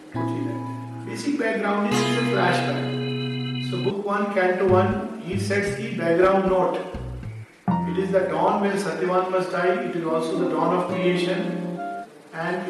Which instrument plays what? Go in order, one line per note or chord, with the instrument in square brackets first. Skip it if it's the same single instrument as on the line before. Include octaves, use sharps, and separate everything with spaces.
[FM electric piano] A#2 C4 E4 G#5 B5
[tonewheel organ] C3 B3 [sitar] E4 F4 G#4
[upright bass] G#2
C#4
G#2
C3
C#4
C4
B1
A2
[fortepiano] F2 A#5
[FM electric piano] B3
[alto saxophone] C4 [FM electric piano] D4 E4
[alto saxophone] F3 [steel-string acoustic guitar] G3 C#5
[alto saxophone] F5